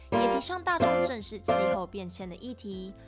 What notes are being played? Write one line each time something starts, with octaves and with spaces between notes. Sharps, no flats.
G3 A#3 F4
F3 C4 F4 D5 F5
F3 C4 F4 D5 F5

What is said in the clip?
也提倡大众正视气候变迁的议题。